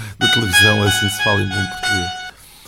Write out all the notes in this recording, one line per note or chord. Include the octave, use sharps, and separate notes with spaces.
F#5
G#5
F#5
G#5
F#5
F#5